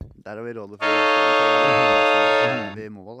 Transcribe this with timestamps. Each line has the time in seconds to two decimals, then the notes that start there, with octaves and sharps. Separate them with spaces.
0.81 D#4 A4 C#5 D#5 F5